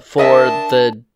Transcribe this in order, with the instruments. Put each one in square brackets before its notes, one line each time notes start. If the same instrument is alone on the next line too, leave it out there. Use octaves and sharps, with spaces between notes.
[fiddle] D4 A5 [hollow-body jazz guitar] A#4 D#5 E5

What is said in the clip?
for the